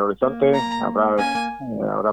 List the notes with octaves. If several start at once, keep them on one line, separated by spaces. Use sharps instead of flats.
A#3
A#5
A#3 C#4 G#5
A#3